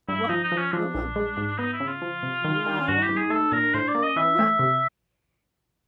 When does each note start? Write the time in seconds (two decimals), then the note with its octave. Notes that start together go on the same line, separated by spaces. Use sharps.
0.08 G2 E4
0.29 F3 D#4
0.44 D#4
0.52 F3
0.58 C#4
0.72 F3 D4
0.95 A#1
1.16 G#3
1.37 G#2
1.59 B3 D#4
1.73 E4
1.80 C#3
1.87 F4
2.02 F3
2.23 C3
2.44 D#3
2.66 D#3
2.88 G2 F#4
3.02 G4
3.09 G2
3.17 G#4
3.30 A3 A4
3.52 A#2 A#4
3.74 A2 C5
3.88 D5
3.95 A#3
4.03 D#5
4.16 E3 E5
4.39 A3
4.59 C3